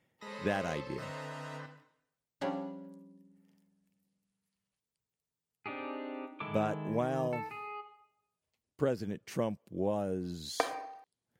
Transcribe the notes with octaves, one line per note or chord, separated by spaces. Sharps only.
G#3 A4 C5 C#5 B5 D#6 A#6
D3 C4 B4 D#5 E5 A#5
F3 G3 C#4 D4
C4 D4 D#4 G4 G#4
D#3 G#3 E4 A4 D6
D#3
A4
G#4
G5